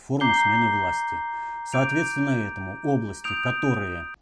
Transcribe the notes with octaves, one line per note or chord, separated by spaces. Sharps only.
A#5 D6 G6 C7 G7
D6 G6 D7 F7
D#6 G6 D7 F7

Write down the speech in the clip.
форму смены власти. Соответственно этому области, которые